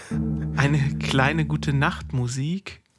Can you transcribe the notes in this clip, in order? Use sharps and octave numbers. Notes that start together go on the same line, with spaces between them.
D2 D#3 A3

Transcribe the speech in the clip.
eine kleine gute Nachtmusik,